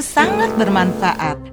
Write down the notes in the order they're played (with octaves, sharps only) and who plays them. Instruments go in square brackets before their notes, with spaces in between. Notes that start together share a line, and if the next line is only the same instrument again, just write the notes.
[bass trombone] C#2 [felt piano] A3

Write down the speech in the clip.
sangat bermanfaat